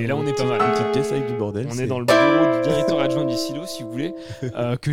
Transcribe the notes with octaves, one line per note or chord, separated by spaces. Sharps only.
G#4
A3 F#5 E6
E4 C5 D5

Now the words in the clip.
Et là, on est pas mal, Une petite là. pièce avec du bordel. On est dans le bureau du directeur adjoint du silo, si vous voulez, euh, que